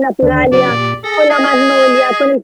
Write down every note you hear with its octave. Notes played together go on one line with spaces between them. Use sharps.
D#2 D3 D4
C#3 F#3 B3 D5
A#2 G4
G#4 A4 A#6
G#4 D#5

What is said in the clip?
Naturalia, con la magnolia, con el